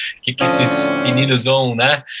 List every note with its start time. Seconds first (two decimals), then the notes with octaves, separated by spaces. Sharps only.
0.41 A2 D3 F3 C4 C#4 D5 D#5 G5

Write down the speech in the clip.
que que esses meninos vão, né?